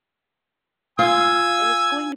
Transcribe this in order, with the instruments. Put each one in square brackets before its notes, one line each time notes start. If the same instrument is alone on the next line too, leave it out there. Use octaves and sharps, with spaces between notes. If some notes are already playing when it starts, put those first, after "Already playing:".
[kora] F4 [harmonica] G#5 E6